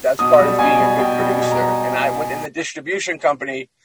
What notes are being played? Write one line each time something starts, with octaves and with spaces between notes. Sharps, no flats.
B2 D#6
G3
B2 G#5
G3
B2 G5
G3
B2
A#5
G3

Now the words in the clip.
That's part of being a good producer. And I, within the distribution company,